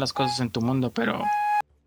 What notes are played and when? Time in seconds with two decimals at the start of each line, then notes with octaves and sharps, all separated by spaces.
0.16 G#5
1.20 G#5